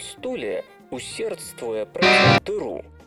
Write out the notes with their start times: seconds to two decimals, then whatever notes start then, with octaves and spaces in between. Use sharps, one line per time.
2.02 G3 C4 F#4 D#5
2.23 A#2 C#3 F5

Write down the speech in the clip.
стуле, усердствуя, протер дыру.